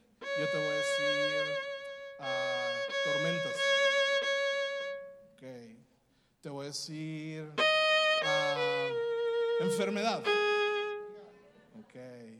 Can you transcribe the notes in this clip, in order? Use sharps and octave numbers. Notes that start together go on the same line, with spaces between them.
C#5
C#5
C#5
C#5
C#5
D#5
C#5
B4
A#4
G#4